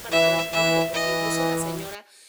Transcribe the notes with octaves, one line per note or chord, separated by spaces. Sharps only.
E3 E5
E3 E5
E3 D#5